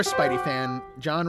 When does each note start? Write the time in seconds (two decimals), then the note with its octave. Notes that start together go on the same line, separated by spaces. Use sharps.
0.06 G4
0.12 C5
0.19 F#5
0.25 F#4
0.32 G4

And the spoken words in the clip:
a Spidey fan, John,